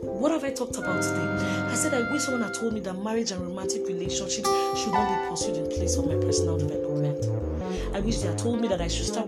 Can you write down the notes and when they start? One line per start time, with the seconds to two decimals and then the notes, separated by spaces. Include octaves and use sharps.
0.83 G#2 D3 F#3 G3 D#4 F5
4.45 G4
4.93 F#5 A5 B5
5.76 E2
5.95 C#4
6.10 G2 F#4
6.38 F#2
6.57 D3
6.88 D3
7.22 A2
7.42 D#2
7.61 F#3
7.77 F#1
8.00 F#1
8.21 G#2
8.53 A#3
8.79 A1
9.08 G#3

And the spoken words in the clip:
what have I talked about today? I said I wish someone had told me that marriage and romantic relationships should not be pursued in place of my personal development. I wish they had told me that I should start